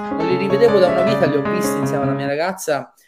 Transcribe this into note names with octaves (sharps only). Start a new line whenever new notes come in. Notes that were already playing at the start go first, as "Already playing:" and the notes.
Already playing: G#3 G#4
C#4
A4
C#3
C#3 C#5
G#3 D5
C#4 E5
E5
C#3 D5
C#3
G#3
C#4
C#3
C#3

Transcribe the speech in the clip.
Non li rivedevo da una vita, li ho visti insieme alla mia ragazza